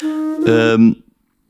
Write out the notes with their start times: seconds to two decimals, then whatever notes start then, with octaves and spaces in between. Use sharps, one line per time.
0.01 D#4
0.41 F4
0.51 D#4